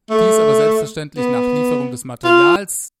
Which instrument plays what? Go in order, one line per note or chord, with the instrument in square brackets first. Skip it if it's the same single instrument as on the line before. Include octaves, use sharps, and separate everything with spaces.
[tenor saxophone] A3
B3
F4